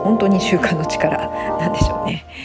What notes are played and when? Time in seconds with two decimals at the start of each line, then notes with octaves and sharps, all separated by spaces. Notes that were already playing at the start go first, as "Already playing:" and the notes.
Already playing: F2 C3 D#3 F4
0.82 A#2 G#3 D4
1.34 F4
1.47 D#4 G4
1.59 F4
1.72 F4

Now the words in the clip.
本当に習慣の力 なんでしょうね。